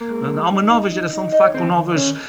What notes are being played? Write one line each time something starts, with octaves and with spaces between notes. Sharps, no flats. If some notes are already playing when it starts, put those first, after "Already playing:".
Already playing: A#3 A#4
G#3
F#2
D#4
D#4
D#4
D#4
D#4 D#5
C#5
D#3 C4 C5
D#3
D#3 C#4 C#5